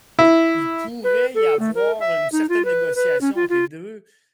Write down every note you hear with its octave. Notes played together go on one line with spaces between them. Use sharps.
E4
B4
A4
A3
A#4
E5
D#4
F4
B4
B4
C#4
F4
F4